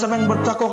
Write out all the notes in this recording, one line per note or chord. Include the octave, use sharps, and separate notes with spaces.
G#2 D#3 G#3 C#4 F5